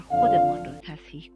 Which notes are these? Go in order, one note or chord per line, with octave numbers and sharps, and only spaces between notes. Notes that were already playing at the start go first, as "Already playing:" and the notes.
F2 D3 F5